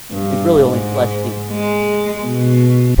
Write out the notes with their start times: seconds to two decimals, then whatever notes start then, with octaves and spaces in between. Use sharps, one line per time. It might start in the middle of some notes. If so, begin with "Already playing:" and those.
0.11 G2
0.61 G#2
1.50 G#3
2.22 B2